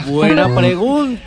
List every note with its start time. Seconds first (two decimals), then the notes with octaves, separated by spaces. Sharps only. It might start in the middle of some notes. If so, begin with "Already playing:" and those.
0.22 G#3
0.30 D#4
0.37 D4
0.45 B2